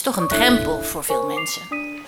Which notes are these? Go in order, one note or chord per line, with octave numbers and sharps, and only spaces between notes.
C#5 D5 C#6 D#6
D4 E4 A4 C#5 E5 F#6
A#4 C5 C#5 G#5 C#6
D6 C7 F7
D4 D5 D#6 B6 D#7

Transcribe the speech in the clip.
toch een drempel voor veel mensen.